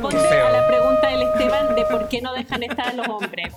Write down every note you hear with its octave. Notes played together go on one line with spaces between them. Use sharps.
D#5
D#5